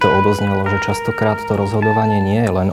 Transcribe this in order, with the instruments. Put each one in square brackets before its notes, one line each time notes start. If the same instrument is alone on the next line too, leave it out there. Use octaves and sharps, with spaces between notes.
[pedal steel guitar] B4
A#4
A5